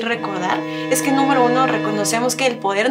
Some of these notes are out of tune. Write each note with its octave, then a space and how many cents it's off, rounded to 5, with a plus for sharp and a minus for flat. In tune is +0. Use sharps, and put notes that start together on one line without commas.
D#3 +0 B4 +15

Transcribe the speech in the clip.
recordar es que número uno, reconocemos que el poder